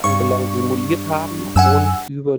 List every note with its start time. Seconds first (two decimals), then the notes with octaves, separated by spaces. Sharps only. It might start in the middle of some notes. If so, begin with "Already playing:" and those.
0.04 G2 C#6
1.56 F#2 F#5 G#5 E6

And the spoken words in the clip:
anbelangt, simuliert haben. Und über